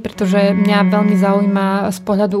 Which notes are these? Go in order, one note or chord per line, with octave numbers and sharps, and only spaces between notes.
F#3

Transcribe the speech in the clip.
pretože mňa veľmi zaujíma z pohľadu